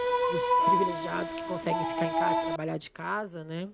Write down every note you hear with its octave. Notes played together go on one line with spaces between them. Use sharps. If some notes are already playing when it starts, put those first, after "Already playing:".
Already playing: B4
B5
C6
B5
B5
E4
E4 A5
G#5
G#5
G#5
A5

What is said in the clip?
dos privilegiados que conseguem ficar em casa, trabalhar de casa, né?